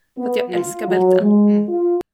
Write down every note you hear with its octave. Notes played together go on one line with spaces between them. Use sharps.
B3
F4
F#3
G#3
F4